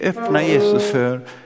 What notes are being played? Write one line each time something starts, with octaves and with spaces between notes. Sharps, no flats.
A#3
G3
F3
G#3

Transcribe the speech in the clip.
öppnar Jesus för